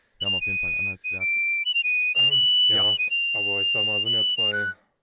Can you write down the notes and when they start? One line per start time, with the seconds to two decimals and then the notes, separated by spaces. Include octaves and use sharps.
0.21 F#7
0.26 F7
0.41 D#7
1.04 D#7
1.20 D7
1.65 F#7
1.74 F7
1.84 D#7
2.15 F7
2.31 F#7
2.99 D#7
3.11 F7
4.05 F#7
4.37 F7
4.53 F#6